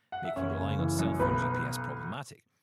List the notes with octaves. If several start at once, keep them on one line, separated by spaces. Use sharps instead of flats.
F#5
E5
F#1 C#4 C#5
C#3
E3
F#2
B1 B3 B4